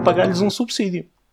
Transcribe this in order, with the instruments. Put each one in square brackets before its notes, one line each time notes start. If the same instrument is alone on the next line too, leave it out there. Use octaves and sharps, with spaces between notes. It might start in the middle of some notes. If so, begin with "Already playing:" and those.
Already playing: [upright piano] C2 A#2 F3
[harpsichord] A#3
E3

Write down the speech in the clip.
pagar-lhes um subsídio